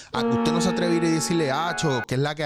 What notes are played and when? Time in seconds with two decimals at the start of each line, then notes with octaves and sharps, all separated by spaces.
0.14 A#3 C#4 F#4 A4
1.64 E4 G#4 C#5 F#5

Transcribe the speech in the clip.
A que usted no se atreve a ir y decirle, Acho, ¿qué es la que